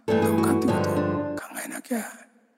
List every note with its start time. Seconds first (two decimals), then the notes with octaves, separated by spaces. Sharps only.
0.08 G2 E3 A3 A4
0.22 G#4
0.38 F#4
0.68 G2 D3 F3 G#3
0.97 D4